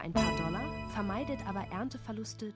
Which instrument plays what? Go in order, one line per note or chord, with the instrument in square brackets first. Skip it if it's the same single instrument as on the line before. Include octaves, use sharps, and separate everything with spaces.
[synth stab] G#1 D2 A3 E5 B5 D#7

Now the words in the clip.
ein paar Dollar, vermeidet aber Ernteverluste